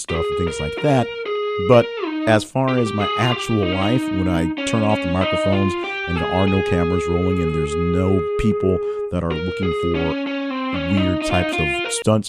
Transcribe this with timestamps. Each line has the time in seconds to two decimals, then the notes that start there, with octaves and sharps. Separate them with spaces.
0.10 G4
0.15 G#4
0.47 A#4
0.78 A#4
1.26 G#4
1.74 A#4
2.05 D#4
2.69 G4
2.99 G#4
3.22 F4
3.31 G4
3.63 D#4
3.72 C#4
3.81 D#4
4.58 C#4
4.89 C#4
5.21 D#4
5.52 F4
5.84 G4
6.16 G#4
6.47 G#4
9.32 A#4
9.63 G#4
9.95 C#4
10.27 C#4
10.50 C4
10.74 C#4
10.97 D#4
11.22 D#4
11.31 F4
11.40 D#4
11.53 F4
11.84 A#4